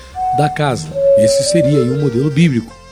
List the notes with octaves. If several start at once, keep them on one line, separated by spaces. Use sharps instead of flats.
F#5
D#3
C#5
D5
A4
A#4